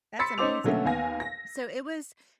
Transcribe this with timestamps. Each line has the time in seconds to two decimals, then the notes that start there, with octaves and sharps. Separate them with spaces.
0.19 B5 C6 E6 A6 B6 C#7
0.38 C#4 D#4 C5 C6 D6 F7
0.64 B2 D3 F#3 A3 A#3 C#4
0.85 D#2 B3 F5 G#5 A#6
1.20 A#6